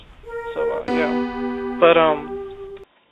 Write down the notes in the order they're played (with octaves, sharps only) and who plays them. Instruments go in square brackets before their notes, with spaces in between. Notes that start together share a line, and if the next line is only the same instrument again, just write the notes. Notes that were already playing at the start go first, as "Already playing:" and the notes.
[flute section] A#4
[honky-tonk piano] B3 [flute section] G4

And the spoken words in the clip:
So uh yeah. But um